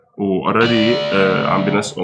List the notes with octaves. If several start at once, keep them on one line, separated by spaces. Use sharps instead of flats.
D2 D5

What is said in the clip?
و already عم بينسقوا